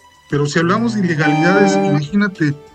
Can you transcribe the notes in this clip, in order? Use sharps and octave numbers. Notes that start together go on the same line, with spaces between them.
B2
D#3 D4 G5
G3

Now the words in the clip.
Pero si hablamos de ilegalidades, imagínate